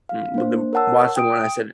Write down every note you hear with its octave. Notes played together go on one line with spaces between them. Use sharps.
F5
A#3 D4 C5
A#4 C#5 F#5 A5 E6
G5 D#6 D7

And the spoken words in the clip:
with the Washington one I said